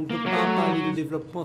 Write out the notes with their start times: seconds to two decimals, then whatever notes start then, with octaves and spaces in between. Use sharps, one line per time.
0.10 A#3
0.26 F#3 A#3
0.36 A3
0.47 A3
0.57 G3
0.73 F#3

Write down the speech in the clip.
ne peut pas parler de développement